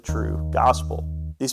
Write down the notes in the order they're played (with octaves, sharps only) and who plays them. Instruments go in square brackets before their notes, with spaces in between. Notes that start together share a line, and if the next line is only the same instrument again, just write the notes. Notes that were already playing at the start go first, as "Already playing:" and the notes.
[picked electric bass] D#2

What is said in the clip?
true gospel. These